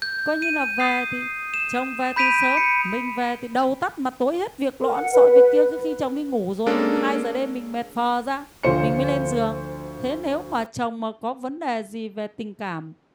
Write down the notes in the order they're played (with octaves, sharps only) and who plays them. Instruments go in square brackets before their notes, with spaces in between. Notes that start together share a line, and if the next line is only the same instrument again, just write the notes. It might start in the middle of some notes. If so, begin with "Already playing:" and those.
[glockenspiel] G6
D#7
D#6 C7
E7
B5 G6 B6 D7 D#7 F7
C#7
[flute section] A#4
F#5
B4
[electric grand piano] G#3 A#3 C#4 D4 A4
[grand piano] D2 F3 C5 C#7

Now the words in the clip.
coi như là về thì chồng về từ sớm, mình về thì đầu tắt mặt tối hết việc lõn sọi việc kia, cứ khi chồng đi ngủ rồi đến 2 giờ đêm mình mệt phờ ra, mình mới lên giường. Thế nếu mà chồng mà có vấn đề gì về tình cảm